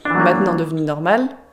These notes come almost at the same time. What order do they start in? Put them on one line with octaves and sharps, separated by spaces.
D4 E3 F#3 A#3